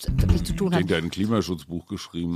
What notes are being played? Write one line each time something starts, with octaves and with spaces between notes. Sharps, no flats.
C3
F#2
E2
D#3
E3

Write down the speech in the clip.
wirklich zu tun Ich hat. der hat ein Klimaschutzbuch geschrieben.